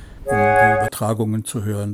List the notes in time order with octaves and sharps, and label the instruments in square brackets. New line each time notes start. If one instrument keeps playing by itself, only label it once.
[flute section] G#4 C#5 F#5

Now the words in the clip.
um die Übertragungen zu hören.